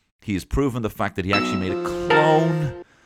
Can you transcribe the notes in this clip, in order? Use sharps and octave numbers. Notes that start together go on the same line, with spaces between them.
B1 E6
F3
A#4 A5